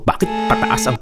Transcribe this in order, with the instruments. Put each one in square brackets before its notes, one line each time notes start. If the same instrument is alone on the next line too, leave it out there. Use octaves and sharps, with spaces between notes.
[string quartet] A3 G#4 A4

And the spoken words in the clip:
Bakit pataas ang